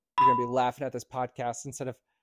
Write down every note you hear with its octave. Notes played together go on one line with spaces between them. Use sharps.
B5